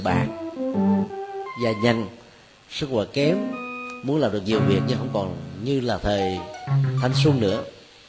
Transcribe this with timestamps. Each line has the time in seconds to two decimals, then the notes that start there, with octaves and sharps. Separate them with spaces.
0.09 C3 A3
0.26 E4
0.56 C4
0.74 G2 G3 A4
1.10 G4
1.46 C6
3.21 A#3 C4 D#5
3.53 B3 D#6
4.52 A2 C#3
6.18 G5
6.37 D#4
6.54 F#5
6.67 C#3
6.84 C3
6.97 D6
7.11 C#3
7.27 G2
7.48 C#5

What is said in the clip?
bạc. Da nhanh sức khỏe kém muốn làm được nhiều việc nhưng không còn như là thời thanh xuân nữa.